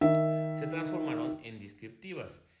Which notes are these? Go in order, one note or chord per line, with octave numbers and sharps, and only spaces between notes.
D#3 E5